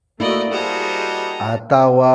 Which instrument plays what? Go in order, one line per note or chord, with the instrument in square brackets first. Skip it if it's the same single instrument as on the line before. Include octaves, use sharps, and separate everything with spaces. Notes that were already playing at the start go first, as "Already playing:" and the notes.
[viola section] A3 D#4 F#4 [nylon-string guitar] A#3 E4 [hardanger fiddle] D5 D#5
[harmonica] G3 F#4 [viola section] G#4 C5 D#5 [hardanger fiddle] A5 A#5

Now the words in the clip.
atau